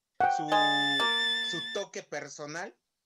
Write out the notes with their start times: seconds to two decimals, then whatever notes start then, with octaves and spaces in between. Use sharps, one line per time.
0.21 F#5 G5
0.52 G#3 A6
1.00 A#3